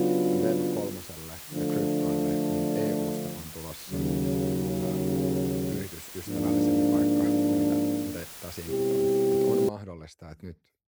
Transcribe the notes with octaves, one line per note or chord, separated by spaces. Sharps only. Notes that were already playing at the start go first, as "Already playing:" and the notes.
Already playing: C#3 F#3 B3 D4 F4
D3 F3 A3 D4
D#2 C#3 F#3
G#2 F3 A#3 D4
B2 G3 C4 E4 G4